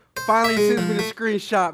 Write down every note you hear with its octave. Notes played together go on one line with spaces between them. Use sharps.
C5
E5
G#3
F3
A3